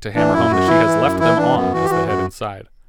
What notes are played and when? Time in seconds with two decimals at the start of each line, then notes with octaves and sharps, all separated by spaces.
0.16 E3 D4
0.33 F#2 E4
0.50 F#2 F#4
0.67 E3 E4
0.86 E3
1.02 F#2
1.20 E3 E4
1.37 E3 D4
1.55 F#2 B3
1.73 E3 F#4
1.85 G4
1.90 E3 F#4
2.08 F#2 F#4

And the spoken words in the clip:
to hammer home that she has left them on as they head inside.